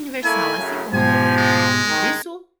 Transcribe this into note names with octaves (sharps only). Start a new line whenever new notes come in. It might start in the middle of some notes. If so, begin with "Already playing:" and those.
A3 A#3 E4 G#5
F#2 A2 C#3
G#2 B2 F3 G4 G#5
G#3
D#3